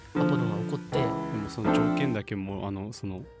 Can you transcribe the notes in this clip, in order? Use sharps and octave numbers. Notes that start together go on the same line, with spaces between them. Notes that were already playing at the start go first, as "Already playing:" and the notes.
D3 F3
C#2 E3
F3 A3 C4 D4 A4 G5